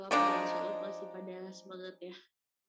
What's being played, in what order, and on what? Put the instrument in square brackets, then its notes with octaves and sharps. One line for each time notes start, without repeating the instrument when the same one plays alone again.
[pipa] F3 G#3 D4 D#4